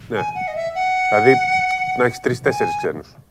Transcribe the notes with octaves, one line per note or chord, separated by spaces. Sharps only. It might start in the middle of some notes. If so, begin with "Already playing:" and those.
G#5
F#5
D#5
E5
F#5
F#5
G#5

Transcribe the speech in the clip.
Ναι. Δηλαδή να έχεις τρει-τέσσερι ξένους.